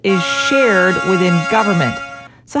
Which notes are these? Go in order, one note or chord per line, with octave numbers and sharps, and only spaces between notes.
C#4 F5